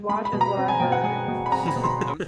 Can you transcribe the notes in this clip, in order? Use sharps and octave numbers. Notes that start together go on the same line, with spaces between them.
G#3 B5
B5
B2
A#5
C4
G#5
B2 G5
F#5
G#3 G#5
B2
B5
C4 A#5
B5
B2
C6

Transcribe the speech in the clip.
watch, is what I heard. um,